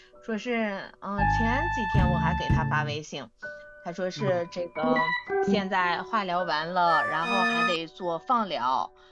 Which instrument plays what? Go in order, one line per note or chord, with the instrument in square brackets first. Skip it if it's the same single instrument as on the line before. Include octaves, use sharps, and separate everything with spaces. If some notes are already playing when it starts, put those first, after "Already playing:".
[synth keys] G#1 G#5 [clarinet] A5
[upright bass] D2 E3 [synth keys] C#3
[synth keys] A2 [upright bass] C#3
[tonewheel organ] B3
B5
G4
G3
[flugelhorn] D5 [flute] A6
[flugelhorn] A#3 [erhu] D#6